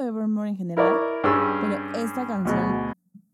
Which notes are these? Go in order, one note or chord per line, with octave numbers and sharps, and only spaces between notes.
E4 A#4 C#5 D5
G2 C#4 G4 G#4 E6
D2 B2 G#4